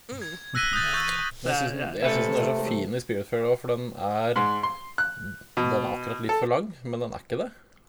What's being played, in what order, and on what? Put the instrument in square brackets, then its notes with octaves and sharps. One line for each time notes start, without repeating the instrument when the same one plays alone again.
[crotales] G#6
E6 F#6 A#6 B6 D#7 G7
D#6 F#6 G6 A6
C#6 E6 G6 A6 D#7
[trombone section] C3 A3 [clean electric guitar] A4 B4 E5
[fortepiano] G#2
C6
F#6
B2
A4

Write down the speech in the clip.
Mm. det Jeg syns den, synes den er så fin i Spirit Fair òg, for den er Den er akkurat litt for lang, men den er ikke det.